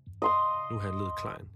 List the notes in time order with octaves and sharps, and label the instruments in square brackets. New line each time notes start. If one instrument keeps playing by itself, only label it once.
[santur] D#5 C6 D#6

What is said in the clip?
Nu handlede Klein